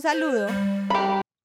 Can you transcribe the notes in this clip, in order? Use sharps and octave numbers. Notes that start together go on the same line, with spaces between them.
C5
G3
G4 B5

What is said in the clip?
saludo